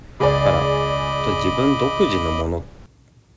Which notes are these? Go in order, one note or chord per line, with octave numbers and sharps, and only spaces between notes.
C#2 G#4 D5 D#5 B5 D6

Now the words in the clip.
だから本当に自分独自のもの